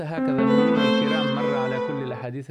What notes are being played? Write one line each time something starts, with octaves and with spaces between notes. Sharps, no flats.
C4
A3
B4
B3
A3 C5
C5
B4